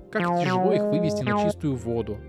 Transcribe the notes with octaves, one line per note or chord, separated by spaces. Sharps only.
F3
F#3
G#3
G#3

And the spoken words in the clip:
Как тяжело их вывести на чистую воду.